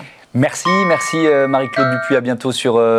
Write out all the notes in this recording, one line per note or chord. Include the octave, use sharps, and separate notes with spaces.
C6 D6 A#6 C#7
E5 E6 F6 G6